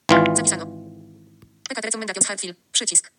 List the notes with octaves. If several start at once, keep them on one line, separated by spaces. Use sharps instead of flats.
G#1 E3 F4